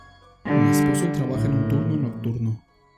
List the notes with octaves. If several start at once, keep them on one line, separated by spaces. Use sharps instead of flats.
D3 G3
A#1 A2